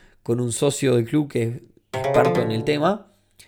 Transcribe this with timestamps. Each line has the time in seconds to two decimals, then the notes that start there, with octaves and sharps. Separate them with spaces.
1.94 C3
2.04 C#3
2.14 D3
2.25 F3
2.35 B2